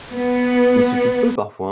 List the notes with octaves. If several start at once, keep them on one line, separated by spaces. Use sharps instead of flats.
B3